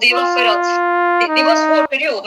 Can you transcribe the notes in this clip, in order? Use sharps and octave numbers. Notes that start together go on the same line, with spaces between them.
F4
D#4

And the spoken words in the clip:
det var för att det, det var en svår period.